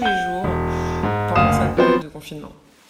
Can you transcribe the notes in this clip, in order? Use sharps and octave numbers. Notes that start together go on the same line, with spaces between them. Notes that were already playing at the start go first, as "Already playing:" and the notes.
F#5 G6
E1
G#2
F#1 D2 F5 D#6 E7
F3 F#3 B3 C4 C5